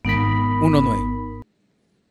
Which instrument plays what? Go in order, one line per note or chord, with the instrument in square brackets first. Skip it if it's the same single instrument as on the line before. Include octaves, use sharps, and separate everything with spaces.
[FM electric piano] G#1 B5 [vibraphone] B3 D#4 A#4